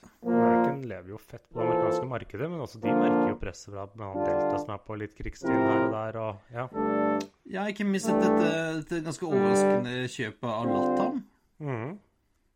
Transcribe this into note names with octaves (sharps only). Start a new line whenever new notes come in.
A#2 F3 A#3 F4 A#4
E3 A#3 F4 A4 C5
D3 F3 A#3 D4 F4
D3 G3 D4 F4
C3 F3 C4 E4 A#4
G2 D3 A3 D4 A4
G2 E3 A3 D4 G4
G2 D3 G3
D3 G3 C4 F4 C5